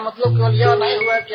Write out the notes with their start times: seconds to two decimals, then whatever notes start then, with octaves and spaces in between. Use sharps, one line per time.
0.25 A#2
0.65 G#4
1.01 C#7